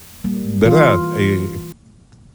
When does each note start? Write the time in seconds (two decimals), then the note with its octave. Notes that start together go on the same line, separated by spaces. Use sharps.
0.24 G3 A#3
0.66 E3 F4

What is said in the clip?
¿verdad? Eh,